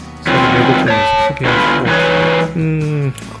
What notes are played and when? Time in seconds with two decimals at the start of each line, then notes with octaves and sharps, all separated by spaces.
0.27 D#3 F#3 B3 C4 F4
0.88 C#5 A5
1.45 D3 B3 D4 E4 F4 B4
1.86 E3 D#4 F#4 A4 B4 C#5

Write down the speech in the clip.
37권이라서 포기한 거고 음,